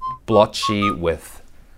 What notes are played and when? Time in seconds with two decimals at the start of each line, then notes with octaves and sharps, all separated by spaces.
0.02 C6
0.32 C#6
0.63 C#6
0.82 D#6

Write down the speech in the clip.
blotchy with